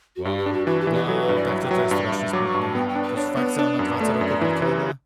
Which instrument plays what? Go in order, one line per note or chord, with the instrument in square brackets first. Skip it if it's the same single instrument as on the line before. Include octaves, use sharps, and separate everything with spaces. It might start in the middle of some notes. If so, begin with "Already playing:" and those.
[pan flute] F#4
[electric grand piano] G2 [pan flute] G4
[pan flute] G4
[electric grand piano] D4
[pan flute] F#4
[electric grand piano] E3 [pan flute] F#4
[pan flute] G4
[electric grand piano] E3
[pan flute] G4
[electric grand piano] F#3 [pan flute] A4
[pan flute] B4
[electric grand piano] G2
[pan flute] D5
[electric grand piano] F#3 [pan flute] E5
[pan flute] G5
[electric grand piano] F#3
[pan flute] E5
[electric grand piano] G2 [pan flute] D5
[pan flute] E5
[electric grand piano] G2
[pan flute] E5
[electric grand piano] F#3 [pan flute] D6
[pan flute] C#6
[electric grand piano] G2
[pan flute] A5
[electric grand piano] B3 [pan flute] G5
[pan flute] G5
[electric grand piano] D4
[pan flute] B4
[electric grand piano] D4 [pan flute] C#5
[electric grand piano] B3
D4
F#2
[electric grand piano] A3 [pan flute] D5
[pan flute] E5
[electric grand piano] F#2
[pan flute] D5
[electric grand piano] E3 [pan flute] D5
[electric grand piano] E3 [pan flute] G4